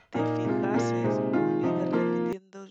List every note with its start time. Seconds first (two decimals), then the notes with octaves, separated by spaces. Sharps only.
0.14 A#2 A#3 D#4
0.44 C3 G#3 F4
0.74 A#2 A#3 F4
1.04 C3 G#3 C4 D#4
1.33 D#3 G#3 F4
1.63 C3 F3 C4 D#4
1.92 F3 A#3 F4